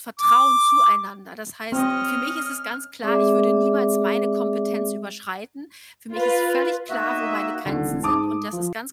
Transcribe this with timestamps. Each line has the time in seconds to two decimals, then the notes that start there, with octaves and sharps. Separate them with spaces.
0.20 D6
1.72 C4 C#4 D#5 F6
3.03 G#3 C4 G#4 D5 E5 D6
6.13 F4 B4
6.90 A#3 D#4 F#4 D#5 E5
7.66 D#1 D3
7.88 E1
8.03 G#2 A5 D6 D#6
8.53 F3